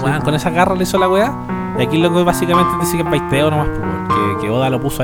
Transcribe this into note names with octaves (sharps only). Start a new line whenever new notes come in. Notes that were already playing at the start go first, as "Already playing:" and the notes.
Already playing: C3 F#3
B2
B2
F#3
F#3 B5 C#6
B2
F#3
A3
F3
C3
F3 C6 D6
F3
F3
D#3
D#3
F#3
D#3 C6 D6
A3
D#3